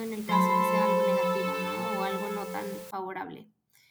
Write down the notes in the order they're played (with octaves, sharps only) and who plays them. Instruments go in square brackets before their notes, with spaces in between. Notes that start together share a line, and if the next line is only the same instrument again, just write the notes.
[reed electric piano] F#3 C6 [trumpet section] A4 [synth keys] C5 B5